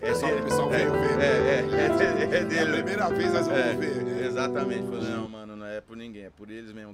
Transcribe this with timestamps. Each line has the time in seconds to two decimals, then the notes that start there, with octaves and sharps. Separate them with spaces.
0.03 A4
0.09 E2 B4
0.29 A3 C5
0.50 D3 B4
0.70 E2 G4
0.82 A4
0.91 E2 G4
1.05 A4
1.11 A3
1.16 G4
1.28 D3 A4
1.39 G4
1.52 E2
1.72 A2 G4
1.81 F4
1.89 B3 E4
1.98 F4
2.13 G3
2.34 A2
2.54 A2
2.74 B3
2.95 G3
3.10 A2 G4
3.23 F4
3.35 B2 E4
3.55 B3
3.76 G3
3.97 B2
4.16 B2
4.37 B3
4.58 G3
4.78 B2
4.98 A2